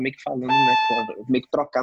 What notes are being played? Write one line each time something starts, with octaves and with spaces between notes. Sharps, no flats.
A5